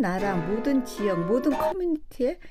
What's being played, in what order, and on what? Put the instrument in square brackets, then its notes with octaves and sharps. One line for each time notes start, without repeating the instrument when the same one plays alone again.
[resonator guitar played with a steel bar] C#3 G#3 B3 F#4 G#4 A4
F4 F#4 D5
G#3 D#5 G5 A5 A#5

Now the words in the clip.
나라, 모든 지역, 모든 커뮤니티에